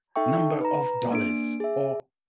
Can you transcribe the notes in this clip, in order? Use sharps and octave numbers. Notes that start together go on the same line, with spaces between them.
D#4 A4 E5 G5 C#6
D#4
B4 A#5
A#3 D4 D7
G#4 E5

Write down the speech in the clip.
number of dollars or